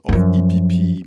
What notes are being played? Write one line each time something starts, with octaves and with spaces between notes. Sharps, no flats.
F#2 F3